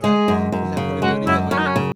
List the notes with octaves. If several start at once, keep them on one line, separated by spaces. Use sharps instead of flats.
G#3 G#4
F#2
F#2
C#3
G#3 F#4
F#2 E4
F#2 C#4
D#4
C#4
C#3